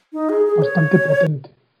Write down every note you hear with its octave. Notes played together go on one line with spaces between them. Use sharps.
D#4
G#4
G#4
C#5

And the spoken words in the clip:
bastante potente,